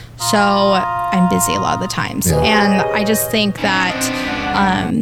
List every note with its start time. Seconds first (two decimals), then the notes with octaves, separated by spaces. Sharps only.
0.20 F4 F5 A#5 D#6
2.30 C#4 G4 G#4 B4 C5 D#5
3.58 F3 B3 C#4 D#4
3.90 C4 D4 D#5
4.25 C#2 D5 F#5 B6